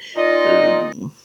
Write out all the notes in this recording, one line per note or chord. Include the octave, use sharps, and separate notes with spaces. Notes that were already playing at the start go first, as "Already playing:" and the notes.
A#2 D#4 F4 D5 D#5